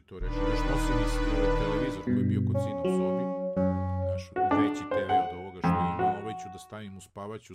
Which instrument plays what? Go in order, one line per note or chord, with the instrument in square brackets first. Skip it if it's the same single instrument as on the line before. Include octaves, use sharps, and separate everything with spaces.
[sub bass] D#1 [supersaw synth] D#3 D4 B4
[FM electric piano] G2 B2
[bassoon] C#4
[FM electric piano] F#3 [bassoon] C#4
[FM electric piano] F#2 [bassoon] C#4
[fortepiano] F#4
D4
C5
F#5
F2
F#4